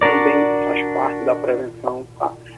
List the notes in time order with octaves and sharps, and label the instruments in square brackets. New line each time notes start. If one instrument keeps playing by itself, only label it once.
[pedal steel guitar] D4 F#4 A#4 D5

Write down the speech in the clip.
também faz parte da prevenção. Tá?